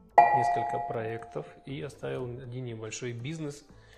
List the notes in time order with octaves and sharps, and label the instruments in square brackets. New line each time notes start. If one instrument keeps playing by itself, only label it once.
[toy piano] F5 G#5